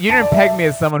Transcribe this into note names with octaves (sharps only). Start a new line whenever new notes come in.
A5
D5
E5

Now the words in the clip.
you didn't peg me as someone